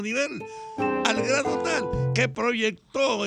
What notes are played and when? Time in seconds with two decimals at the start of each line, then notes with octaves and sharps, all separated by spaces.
0.10 D#7
0.40 A4
0.78 E2 G3 C4 D4 G#4 G5 E7
1.16 A#2 A#3 D5
1.45 F2 A3 F4 A4 B4 F#5
1.93 C3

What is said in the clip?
nivel, al grado tal que proyectó